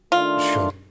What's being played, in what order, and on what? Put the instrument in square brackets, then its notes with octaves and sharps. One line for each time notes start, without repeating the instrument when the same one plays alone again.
[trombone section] D#3 A3 D4 [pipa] F4